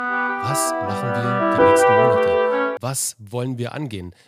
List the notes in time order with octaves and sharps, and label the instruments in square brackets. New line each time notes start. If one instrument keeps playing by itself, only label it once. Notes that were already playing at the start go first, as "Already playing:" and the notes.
Already playing: [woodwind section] B3
G4
G4
E4
B3
G3
B3
G3
E4
[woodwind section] G4 [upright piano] B4
[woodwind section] G4
A3
G4
A3
C#4